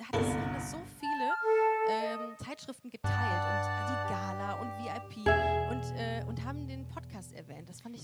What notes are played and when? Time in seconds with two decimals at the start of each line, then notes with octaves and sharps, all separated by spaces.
0.13 G1 C2 G2 A#3 E4 A4
1.01 A5
1.28 F6
1.43 A4
2.00 D#5
3.04 G2 D5 F#5 A5
4.04 G4
5.26 E2 B2 G#4 E5